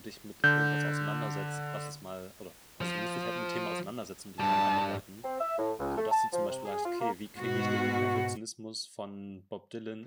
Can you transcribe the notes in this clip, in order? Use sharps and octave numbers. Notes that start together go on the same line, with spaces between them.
D3 G6
F3
G2 G3 A5
C4
E5
A2
C#2
A3
A5
F3
C3
G#4
F4
A#3
G#2 B2 F#4